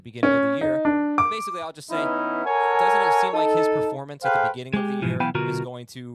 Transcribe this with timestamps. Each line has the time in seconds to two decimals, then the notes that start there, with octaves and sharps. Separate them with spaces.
0.23 C#4
0.61 D#4
0.85 D4
1.18 D6
1.90 E3 B3 C#4 D#4 E4
2.45 A4 A#4 C#5 F#5 G#5
3.33 D#4 A4
4.22 G#4 A4 B4 C5 F5 G5
4.74 G#3 G4
5.02 G#2 B2 E3 F3
5.20 B1 E3 B3 F5 G5 B5
5.35 B1 B2 D3 F4 F#4 A#4